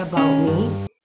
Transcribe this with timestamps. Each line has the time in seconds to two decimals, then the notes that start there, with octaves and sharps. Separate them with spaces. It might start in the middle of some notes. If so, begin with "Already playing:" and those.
0.17 D#3 C#4
0.47 G2